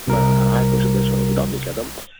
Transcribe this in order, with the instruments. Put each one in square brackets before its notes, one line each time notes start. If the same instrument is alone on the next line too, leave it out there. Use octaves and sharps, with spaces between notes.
[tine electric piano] C2 A#4